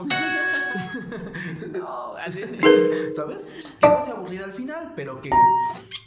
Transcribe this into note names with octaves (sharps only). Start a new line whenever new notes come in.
F#4 F#5 G#6
D#4 G#4 A#4 B4
D4
A#5